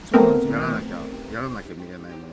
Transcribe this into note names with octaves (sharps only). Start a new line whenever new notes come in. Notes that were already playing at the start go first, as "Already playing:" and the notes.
A3 B3 C4 A#4